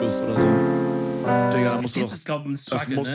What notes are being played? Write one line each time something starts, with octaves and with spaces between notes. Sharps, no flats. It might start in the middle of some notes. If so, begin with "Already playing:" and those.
Already playing: G3 C4 D#4
C#3 F3 A3 C4
B2 G3 B3